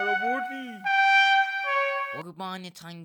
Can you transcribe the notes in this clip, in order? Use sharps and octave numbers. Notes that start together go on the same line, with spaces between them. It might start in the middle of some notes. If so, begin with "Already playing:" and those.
Already playing: F#5
G5
C#5